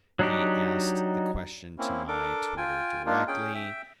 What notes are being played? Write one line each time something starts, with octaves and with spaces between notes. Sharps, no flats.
F#3 D4 D#4 F#4 G4
A#3 C4 C#4 E4
D4 A4 A#4 D6
F4 G5 G#5
A#3 D4 D#4 F4
C#4 G#4 G5
E5 G5